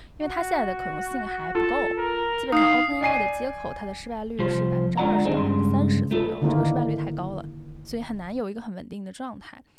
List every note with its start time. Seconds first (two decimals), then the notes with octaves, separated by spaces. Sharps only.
0.22 F#4
1.55 F4 A4
1.98 A#4
2.52 D#4 F5 D#6 C7
3.01 D5 G#5 C7 D#7
4.39 C2 F3 C5
4.97 D3 G#3 F4 D5 F#5 A#5
5.25 D#3 C4 D4 D#4 G#4 C5
5.37 C#2 G2 C#3 C6
6.11 A3 F4 A4 B4
6.42 D3 D#3 A#3 E4